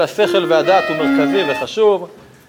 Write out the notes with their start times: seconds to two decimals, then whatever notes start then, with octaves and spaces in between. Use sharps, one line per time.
0.21 F4
0.64 D#5 E5
1.00 C#4 F5
1.31 D#5 A5